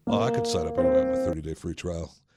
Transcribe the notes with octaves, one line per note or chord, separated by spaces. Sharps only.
A#3
C4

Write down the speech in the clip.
Oh, I could sign up anyway on my 30 day free trial.